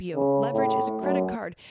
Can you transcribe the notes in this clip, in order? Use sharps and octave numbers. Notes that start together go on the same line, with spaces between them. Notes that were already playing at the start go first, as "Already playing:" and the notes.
C#3
A2
F#2